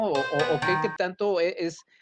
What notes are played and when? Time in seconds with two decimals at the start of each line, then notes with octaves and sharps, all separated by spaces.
0.15 C5
0.39 B3
0.62 D#3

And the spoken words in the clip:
O, qué, tanto e, es,